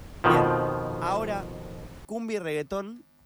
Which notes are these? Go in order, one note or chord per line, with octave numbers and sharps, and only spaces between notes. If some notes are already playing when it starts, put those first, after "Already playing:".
F2 B2 D#3 F3